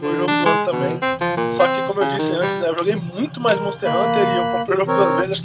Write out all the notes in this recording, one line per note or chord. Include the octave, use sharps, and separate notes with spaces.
D3
D4
G#3
B2
C4
F3
A#2
C4
C#3
D#3
G3
A#4
A#3 B5 F#6
C4 A#4 C#5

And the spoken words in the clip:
meu jogo do ano também. Só que, como eu disse antes, né, eu joguei muito mais Monster Hunter e eu comprei o jogo duas vezes, acho